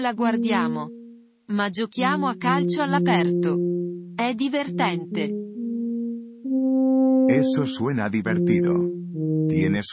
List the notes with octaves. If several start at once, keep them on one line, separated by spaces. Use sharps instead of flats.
A#3
F#3
F3
F3
F3
G#3
A#3
C4
F3
D#3